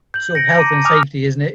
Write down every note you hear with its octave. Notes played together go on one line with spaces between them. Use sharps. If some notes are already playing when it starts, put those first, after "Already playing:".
G6 F#7
A#6 C#7 D7
A5 A#5 D6 D#7
G#5 A5 D6 D#6 F6 F7